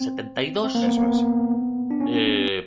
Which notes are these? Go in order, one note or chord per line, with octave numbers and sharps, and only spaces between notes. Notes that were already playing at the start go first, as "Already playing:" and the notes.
Already playing: C4
C4
A#3
B3
A#3
B3
D4
C#4